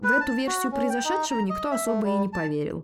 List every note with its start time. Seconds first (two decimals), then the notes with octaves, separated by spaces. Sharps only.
0.04 B4
0.20 A5
0.47 F#4
0.72 C#4
0.90 G5
1.05 D#4
1.31 A#5
1.50 D#5
1.71 E5
1.86 A3
2.04 G3
2.33 A5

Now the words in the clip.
В эту версию произошедшего никто особо и не поверил.